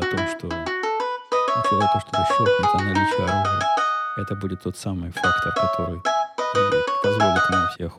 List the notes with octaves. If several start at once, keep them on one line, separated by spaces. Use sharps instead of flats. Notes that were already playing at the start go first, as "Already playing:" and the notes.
F#4
E4
E4
F#4
A4
B4
B4 D#5
C#5 E5
C#5
E5 G#5
E5 G#5
C#5
B4
G#4
F#4
D#4
B4
E5 G#5
D#5 F#5
E5 G#5
D#5 F#5
G#5
D#5 F#5
C#5 E5
E5 G#5
B4 D#5
B4 D#5
B4
C#5
B4
E5 G#5
D#5 F#5
D#5 F#5